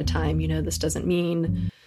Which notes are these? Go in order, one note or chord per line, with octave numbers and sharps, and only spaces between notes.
A#1 E2 B3
G#1 G2 F3 C#4